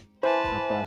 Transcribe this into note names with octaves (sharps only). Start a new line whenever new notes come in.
E3 B4 C5 A5